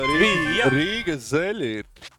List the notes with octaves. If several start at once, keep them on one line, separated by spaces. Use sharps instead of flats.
C6
D5
C#5
D5
G5